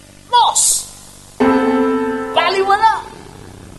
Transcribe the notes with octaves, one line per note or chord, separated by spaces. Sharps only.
B3 C4 A4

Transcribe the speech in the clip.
loss. Baliwala.